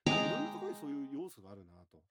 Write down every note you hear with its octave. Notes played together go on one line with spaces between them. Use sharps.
G#3 G5 A#5 D6